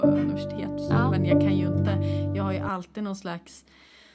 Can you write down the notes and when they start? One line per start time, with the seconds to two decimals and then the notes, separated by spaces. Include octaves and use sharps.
0.03 G1 G2 D3 D4
0.88 G1 G2 D3
1.31 D4
1.73 G1 G2 E3